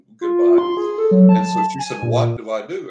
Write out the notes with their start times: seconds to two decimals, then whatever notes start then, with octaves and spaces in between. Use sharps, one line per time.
0.21 F4
0.58 C6
0.77 G#4
0.98 A4
1.11 F#3
1.29 A5
1.79 G#5
2.03 A#2